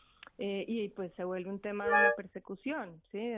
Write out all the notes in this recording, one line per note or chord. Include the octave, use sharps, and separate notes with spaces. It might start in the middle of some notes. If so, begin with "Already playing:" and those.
A#4 D5 G#5